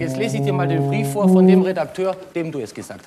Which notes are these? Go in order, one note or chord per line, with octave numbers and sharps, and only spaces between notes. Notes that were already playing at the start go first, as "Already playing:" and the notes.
Already playing: C3
C#3
F#3